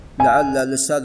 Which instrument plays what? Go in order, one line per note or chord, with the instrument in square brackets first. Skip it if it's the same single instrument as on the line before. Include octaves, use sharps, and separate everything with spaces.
[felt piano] G#5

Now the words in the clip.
لعل الأستاذ